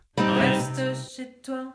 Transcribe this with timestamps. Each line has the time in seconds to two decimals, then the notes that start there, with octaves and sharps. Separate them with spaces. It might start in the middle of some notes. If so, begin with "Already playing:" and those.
0.17 G3 C4 D#4
0.59 C3